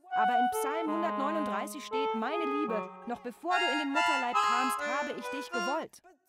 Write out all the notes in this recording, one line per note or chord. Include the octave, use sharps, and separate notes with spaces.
F#5
A4
G#3
A4
G#4
F#3
F5 G#5 A#5
F5 A5 B5
G#4 C6 E6
D4
B4
F4 F6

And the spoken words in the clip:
Aber in Psalm 139 steht, meine Liebe, noch bevor du in den Mutterleib kamst, habe ich dich gewollt.